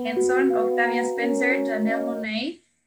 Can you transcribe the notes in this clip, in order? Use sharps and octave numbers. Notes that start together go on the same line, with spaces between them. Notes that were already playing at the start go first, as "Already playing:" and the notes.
Already playing: B3 B4
F#4
B3 F5
A#5
C#4 A#4
F#4
C#4 D#5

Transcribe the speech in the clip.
Henson, Octavia Spencer, Janelle Monáe,